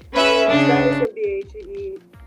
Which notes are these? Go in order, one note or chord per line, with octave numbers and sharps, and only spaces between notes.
C#4 B4 E5
C#3 D4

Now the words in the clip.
e estar nesse ambiente e